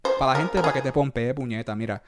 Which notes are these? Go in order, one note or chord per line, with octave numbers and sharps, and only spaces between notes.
C5
A#4
A#4
G#4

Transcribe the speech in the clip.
para la gente, para que te pompee, puñeta, mira.